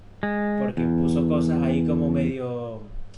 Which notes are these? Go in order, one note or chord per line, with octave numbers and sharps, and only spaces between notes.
G#3
E2